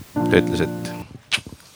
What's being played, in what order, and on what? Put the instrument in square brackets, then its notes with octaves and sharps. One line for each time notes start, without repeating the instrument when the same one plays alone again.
[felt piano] A#2 F3 D4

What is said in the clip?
ta ütles, et